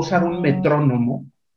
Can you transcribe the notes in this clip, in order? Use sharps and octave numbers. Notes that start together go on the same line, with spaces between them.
F#3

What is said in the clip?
usar un metrónomo